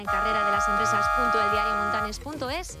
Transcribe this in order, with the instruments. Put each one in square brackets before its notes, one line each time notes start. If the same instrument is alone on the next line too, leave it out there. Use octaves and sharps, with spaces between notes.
[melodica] D#5 F5 G#5 D6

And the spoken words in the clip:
en carrera de las empresas.eldiariomontanes.es